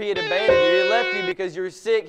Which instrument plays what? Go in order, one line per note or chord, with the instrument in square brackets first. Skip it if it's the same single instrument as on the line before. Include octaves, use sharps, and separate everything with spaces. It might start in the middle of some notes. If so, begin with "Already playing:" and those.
[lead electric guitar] A4
G#4
G4
[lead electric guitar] F#4 [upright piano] C5